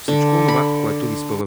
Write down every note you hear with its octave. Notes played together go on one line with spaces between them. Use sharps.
D3
B5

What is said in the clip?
всичко онова, което ви спъва